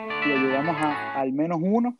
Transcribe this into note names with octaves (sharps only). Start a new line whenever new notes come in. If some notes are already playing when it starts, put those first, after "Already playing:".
Already playing: A3
D3 D5
E5
D3 D5
A2 A4
A4
A2
G#4
C#4 F#4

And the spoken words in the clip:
y ayudamos a al menos uno,